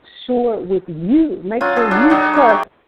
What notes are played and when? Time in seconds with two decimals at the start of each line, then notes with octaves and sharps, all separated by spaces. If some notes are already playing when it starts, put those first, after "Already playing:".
1.61 F#3 C#4 F4
1.76 G#4 A4
1.91 F#3 D4
2.10 F#3 D4 D#4
2.33 C#5 E5
2.49 F#4 G4